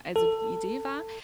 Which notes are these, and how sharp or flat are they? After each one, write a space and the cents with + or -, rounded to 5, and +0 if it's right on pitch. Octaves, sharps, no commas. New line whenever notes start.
A4 +20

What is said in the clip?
Also die Idee war,